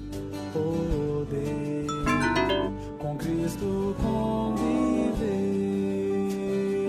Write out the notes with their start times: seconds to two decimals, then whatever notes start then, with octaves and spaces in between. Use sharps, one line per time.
1.89 E6
2.06 B3 D#4 C6 E6 A6 D7
2.20 E4 F4 A#5 F#6 G6
2.36 C#4 F#4 E5 B5
2.49 G4 D5
3.82 C#5
4.06 E4
4.23 C#6
4.45 G#2 F#4
4.73 A3 F#4
4.98 D#4 E4 B4 F5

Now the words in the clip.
poder, com Cristo conviver,